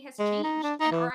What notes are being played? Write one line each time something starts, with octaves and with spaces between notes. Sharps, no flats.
G#3
D#4
D4
D#4
E3